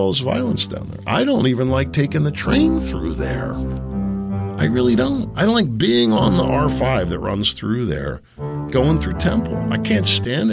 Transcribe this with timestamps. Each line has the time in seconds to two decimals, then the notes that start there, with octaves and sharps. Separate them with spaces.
0.19 G2
1.67 E2
2.05 G2
2.43 C2 C3
3.17 C2 C3
3.54 C2 C3
3.91 G2 G3
4.29 G2 G3
4.66 A1 A2
6.15 C2 C3
8.39 D2 D3
8.76 D2 D3
9.14 E2 E3
9.51 A2 A3
9.88 G2 G3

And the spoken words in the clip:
all this violence down there? I don't even like taking the train through there. I really don't. I don't like being on the R5 that runs through there, going through Temple. I can't stand